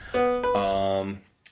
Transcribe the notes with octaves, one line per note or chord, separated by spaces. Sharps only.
B3
B4